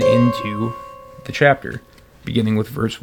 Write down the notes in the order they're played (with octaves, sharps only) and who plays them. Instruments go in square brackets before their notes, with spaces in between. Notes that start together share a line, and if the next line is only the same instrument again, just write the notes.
[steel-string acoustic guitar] C5 C#5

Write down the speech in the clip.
into the chapter, beginning with verse